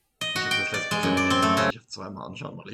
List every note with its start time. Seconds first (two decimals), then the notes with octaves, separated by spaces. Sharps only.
0.21 D#5
0.36 F#4
0.51 G5
0.74 D5
0.91 G#3
1.03 F#2
1.17 D5
1.30 C4
1.42 A3
1.57 C#3